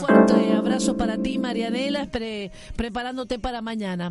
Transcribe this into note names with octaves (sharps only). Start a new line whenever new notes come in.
G3 A3 C#4 D#4 E4 C5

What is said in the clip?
fuerte abrazo para ti, Marianela, pre- preparándote para mañana.